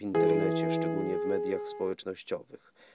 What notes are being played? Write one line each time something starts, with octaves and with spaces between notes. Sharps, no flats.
E3 G#4